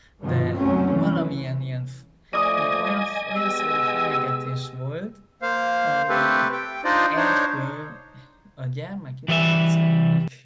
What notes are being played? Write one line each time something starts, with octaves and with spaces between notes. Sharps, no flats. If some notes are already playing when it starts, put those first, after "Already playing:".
G2 B2 D#3 F3
F#1 C2 F#3 A3 C4 C#4
E3
F3 A3 D5 D#5 G#5 D#6
G#3 B3 G4 E6
A#3 C5 F5
A3 C4 G4 A4 B4
G5
D4 D#4 F4 C5 D5 D#5
D4 D#4 C5 C#5
E3 G3 B4 D#5 E5